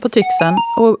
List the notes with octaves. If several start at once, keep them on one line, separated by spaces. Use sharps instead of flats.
F#5
G#5
A#5